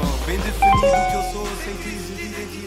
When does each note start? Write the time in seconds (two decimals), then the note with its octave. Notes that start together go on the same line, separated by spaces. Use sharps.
0.62 G5
0.73 C6
0.83 C#5
0.93 F#5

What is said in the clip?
Bem definido que eu sou, sem crise.